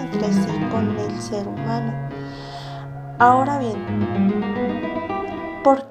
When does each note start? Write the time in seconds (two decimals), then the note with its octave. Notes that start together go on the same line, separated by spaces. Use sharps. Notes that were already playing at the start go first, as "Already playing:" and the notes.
Already playing: E3
0.12 G#3
0.24 G3
0.37 E3
0.49 D#3
0.61 B2
0.75 G#2
0.89 A#2
1.57 C#3
2.11 C#3
3.20 A#2
3.73 A#2
3.87 G#2
4.01 A#2
4.15 G3
4.29 G#3
4.42 A#3
4.56 B3
4.69 D#4
4.83 E4
4.95 E4
5.09 G4
5.24 E4
5.31 D#4
5.37 E4